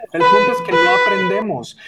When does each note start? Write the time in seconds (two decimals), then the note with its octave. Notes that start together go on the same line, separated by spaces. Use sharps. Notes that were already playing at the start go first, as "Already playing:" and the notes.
0.21 B4
0.72 B4